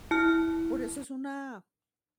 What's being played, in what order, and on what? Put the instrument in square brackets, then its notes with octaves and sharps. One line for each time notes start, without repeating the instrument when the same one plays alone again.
[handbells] E4 F6